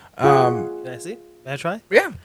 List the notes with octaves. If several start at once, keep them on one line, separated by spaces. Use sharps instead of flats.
F4 G#4 F#5